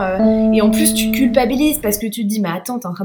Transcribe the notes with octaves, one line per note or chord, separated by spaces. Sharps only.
A3 E5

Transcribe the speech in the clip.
Euh, et en plus, tu culpabilises parce que tu te dis, mais attends, t'es en train